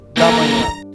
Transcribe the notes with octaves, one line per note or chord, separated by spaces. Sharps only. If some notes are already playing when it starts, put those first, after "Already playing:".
F#2 C3 E3 A#3 A4 A#5 A#6